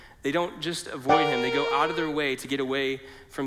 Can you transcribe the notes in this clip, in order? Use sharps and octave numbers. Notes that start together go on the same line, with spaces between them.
A#4 D5 F#5 G5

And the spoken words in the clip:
they don't just avoid him, they go out of their way to get away from